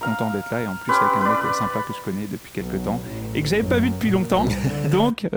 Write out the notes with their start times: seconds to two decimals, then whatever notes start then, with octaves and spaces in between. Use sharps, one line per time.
0.01 F5 A#5
0.89 C4 C#4 G4 B4
1.21 B4 D5
2.57 B1
3.03 A1
3.58 F#2
4.03 A#2
4.35 C2
4.69 D3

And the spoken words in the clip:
content d'être là. Et en plus, avec un mec sympa que je connais depuis quelques temps et que j'avais pas vu depuis longtemps. Donc,